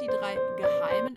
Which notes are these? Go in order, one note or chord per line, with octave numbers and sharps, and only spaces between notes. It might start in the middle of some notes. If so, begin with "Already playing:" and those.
Already playing: D5
C5
C5
D5
C5